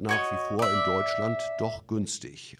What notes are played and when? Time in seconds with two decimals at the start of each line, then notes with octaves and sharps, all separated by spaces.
0.09 F#4 C#5 D#5
0.59 D5 E5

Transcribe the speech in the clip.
nach wie vor in Deutschland doch günstig.